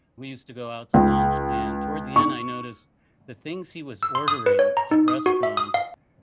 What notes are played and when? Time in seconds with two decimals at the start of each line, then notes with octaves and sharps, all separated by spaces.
0.94 C#2
2.16 C#6
4.03 E6
4.15 C6
4.28 D#6
4.46 B4
4.59 C#5
4.77 A#5
4.91 D#4
5.08 D#6
5.26 F#4
5.43 E5
5.57 D#6
5.74 F5